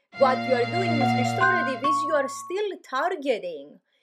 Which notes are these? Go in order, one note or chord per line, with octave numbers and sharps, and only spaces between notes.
A#2 F5
F#5
C6 F#6 G6
C#6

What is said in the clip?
what you are doing with restorative is you are still targeting